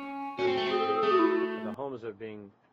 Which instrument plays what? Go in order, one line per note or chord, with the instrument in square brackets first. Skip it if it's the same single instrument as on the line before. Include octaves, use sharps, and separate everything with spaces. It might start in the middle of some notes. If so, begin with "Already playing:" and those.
Already playing: [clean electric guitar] C#4
[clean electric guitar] C#4 [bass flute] F#4
[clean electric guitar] C4
A3
[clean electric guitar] C4 [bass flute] G#4
[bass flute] A4
G#4
A4
[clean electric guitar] A3 [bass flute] G#4
[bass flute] F#4
E4
F#4